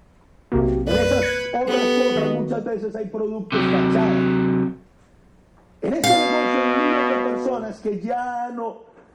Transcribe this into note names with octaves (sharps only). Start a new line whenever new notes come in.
B1 C3 A#3 F#4 G4
F#2 A#4 B4 D5
F#6 G#6 C#7
B3 G4 A4
D#3 F#4 D#5
C3 F#3
B2 F5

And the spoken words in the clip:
En esas otras cosas muchas veces hay productos fachada. En este negocio hay miles de personas que ya no